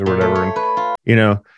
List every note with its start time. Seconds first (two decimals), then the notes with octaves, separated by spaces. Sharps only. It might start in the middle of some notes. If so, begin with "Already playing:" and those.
0.06 A#2
0.21 A3
0.35 C#5
0.56 B4
0.77 F4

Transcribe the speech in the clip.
or whatever. And, you know,